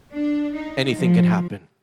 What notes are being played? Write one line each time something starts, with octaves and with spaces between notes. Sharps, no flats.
D4
D#4
F3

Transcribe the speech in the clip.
anything can happen.